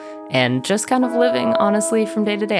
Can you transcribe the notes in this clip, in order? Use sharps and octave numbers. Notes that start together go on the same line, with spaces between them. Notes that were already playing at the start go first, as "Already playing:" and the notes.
Already playing: D#4 G#4 D#5
C#4 E4 B4 E5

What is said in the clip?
And just kind of living honestly from day to day.